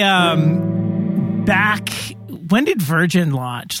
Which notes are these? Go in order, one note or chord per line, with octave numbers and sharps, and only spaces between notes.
A2 E3 F#3 G3 E4